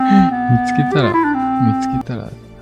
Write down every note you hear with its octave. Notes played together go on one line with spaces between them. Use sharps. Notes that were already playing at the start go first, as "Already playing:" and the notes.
Already playing: C4
B3
G4
F4
E4
D4
C4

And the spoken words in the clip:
見つけたら、見つけたら